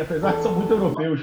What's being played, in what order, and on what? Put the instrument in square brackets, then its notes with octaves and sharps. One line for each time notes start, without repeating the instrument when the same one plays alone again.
[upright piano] E2 A4